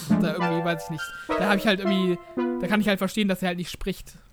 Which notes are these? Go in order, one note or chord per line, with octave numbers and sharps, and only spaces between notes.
F3 G#3 A3 D4
B4 D5 F5 G5 A5
F6 G6
D#4 A#4 B4 C#5 D#5 E5
F4 E5 C6
B3 F4 B4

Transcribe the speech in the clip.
da irgendwie, weiß ich nicht, da habe ich halt irgendwie, da kann ich halt verstehen, dass er halt nicht spricht.